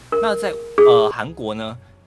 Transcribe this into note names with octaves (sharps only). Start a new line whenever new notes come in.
A#4
G#4